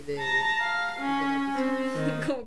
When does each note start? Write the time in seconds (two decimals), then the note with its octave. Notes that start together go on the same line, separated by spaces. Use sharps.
0.18 A5 A#5
0.61 F5
0.99 C#4
1.55 C4
1.95 D#3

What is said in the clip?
de y del abuso. Como